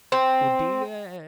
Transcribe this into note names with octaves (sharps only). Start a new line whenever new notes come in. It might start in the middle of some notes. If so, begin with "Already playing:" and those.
C4